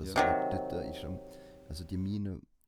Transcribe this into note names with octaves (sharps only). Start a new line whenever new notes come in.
C3 D#3 F#3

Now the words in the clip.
Also, Ja. dort äh, ist, also die Minen